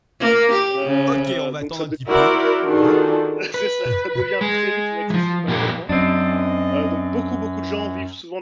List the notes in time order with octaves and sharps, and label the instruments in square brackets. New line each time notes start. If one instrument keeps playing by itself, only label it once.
[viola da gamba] A#3
G4
C#3
[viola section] E4 F#4 A#4 C5 D5
D#3 D4 F4 F#4 G#4 A4
[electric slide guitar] B4
G#3
E3 F3
A#2 F3 A#3 B3 G4
[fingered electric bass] F#2 [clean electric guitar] C4 D4 [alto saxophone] D#5